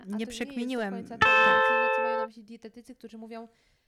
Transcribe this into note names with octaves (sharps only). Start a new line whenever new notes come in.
A4 C5